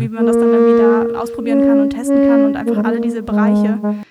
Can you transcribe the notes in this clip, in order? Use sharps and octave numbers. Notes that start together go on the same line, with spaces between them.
A#3
C#4
C#4
A#3
G#3
A#3
G#3
G#3